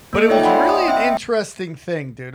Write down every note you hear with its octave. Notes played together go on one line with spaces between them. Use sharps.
A#3 A4 D#5
D#4 F4 C#5 D5 E5 G5
F#5 G#5 B5 C6
D#5 D#6
C4 E5 G5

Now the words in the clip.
But it was really an interesting thing, dude.